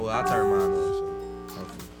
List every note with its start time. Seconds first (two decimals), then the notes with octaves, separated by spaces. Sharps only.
0.13 F#4
0.23 G4